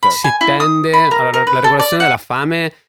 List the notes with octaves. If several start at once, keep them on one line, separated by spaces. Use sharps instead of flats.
B5
G#5
E4
D#6
B5
A#4
A#4
B4
A4
D5
F#5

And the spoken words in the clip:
Si tende, allora, la regolazione della fame